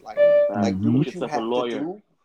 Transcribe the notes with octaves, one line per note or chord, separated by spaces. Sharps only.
D5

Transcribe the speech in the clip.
Like Fact. like do Mhm. what you yourself a have to do